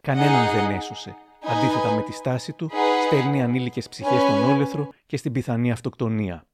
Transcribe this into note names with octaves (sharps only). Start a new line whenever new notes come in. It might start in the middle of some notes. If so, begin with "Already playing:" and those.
D#4 G#4 D#5 F#5
D#4 B4 G#5
D#4 G#4 B4 F#5
C#4 B4 G#5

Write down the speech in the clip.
Κανέναν δεν έσωσε. Αντίθετα με τη στάση του, στέλνει ανήλικες ψυχές στον όλεθρο και στην πιθανή αυτοκτονία.